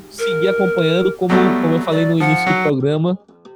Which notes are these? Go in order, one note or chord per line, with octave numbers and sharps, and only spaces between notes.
A#4
F#3 G3 A3 B3
D5
F3 F#5
F#3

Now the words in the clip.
seguir acompanhando, como, como eu falei no início do programa.